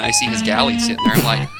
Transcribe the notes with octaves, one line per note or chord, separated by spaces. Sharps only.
G#5
A3
A#3
B5
C#2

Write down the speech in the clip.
I see his galley sitting there. I'm like,